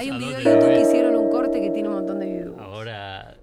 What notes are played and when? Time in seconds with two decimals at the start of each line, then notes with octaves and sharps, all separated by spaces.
0.45 D4 E4 A#4 C#5 D#5 E5